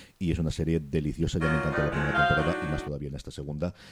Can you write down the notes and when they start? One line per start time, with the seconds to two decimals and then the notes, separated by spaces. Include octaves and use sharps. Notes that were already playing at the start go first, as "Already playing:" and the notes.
1.40 D#2 F#3 F4 D#5
1.71 A2 C3 D#4 F4 B4 D5
1.91 A2 F3 F#3 G#3
2.14 F#4 C5 D#5 F5
2.37 A2 F#3 D4 D#4 F#4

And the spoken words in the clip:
y es una serie deliciosa. Ya me encantó la primera temporada y más todavía en esta segunda.